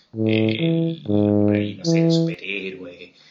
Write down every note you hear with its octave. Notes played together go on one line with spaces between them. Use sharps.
A2
E3
G#2
E3